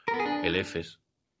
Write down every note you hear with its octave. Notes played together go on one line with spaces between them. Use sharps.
A#4
B3
G#4
D4